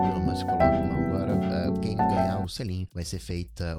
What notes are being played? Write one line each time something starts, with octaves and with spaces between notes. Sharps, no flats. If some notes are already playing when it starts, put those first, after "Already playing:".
Already playing: F#2 F#3 B3 F#5 A5
F#2 F#3 B3
F#5
E2 C3 E3 G3 E5 G5
E2 C3 E3 G3
F#2 F#3 A3
F#2 F#3 A3
A2 F#3 C4 F#5 A5
E5 G5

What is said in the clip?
E o Elon Musk falou, não, agora uh, quem ganhar o selinho vai ser feita